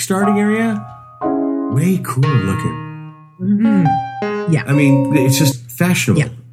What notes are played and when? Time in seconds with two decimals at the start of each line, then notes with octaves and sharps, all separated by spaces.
0.20 D#5 F5 F#5 G#5 C#6 D#6
1.21 C#4 E4 G#4 D#5 F#5 C6
2.23 D#3
3.65 C#4
3.85 G5
4.22 G#3
4.71 C#4 C5 C#5 A#5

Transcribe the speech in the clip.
starting area, way cooler looking. Mm. Yeah. I mean, it's just fashionable.